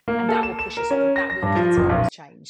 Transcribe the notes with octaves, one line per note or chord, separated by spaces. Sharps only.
A#3
A4
E7
E7
A#4
C#4
A#6
A#6
G2
F3
F#1
B1